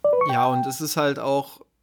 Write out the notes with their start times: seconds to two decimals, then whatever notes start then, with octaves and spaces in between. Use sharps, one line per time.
0.05 D5
0.13 B4
0.21 C#6
0.29 G5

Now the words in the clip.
Ja, und es ist halt auch